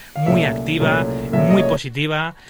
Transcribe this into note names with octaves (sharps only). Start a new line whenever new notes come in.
F5
C2 A#2 F#3 A3 C#4 E5
C2 A#2 F#3 A3 C#4
C2 A#2 F#3 A3 C#4 E5
D#5
C#5